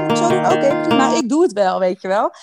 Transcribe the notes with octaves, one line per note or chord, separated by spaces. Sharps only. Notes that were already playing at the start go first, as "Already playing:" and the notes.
Already playing: D#3 F4
A#3
D#3
D#3
F4
A#3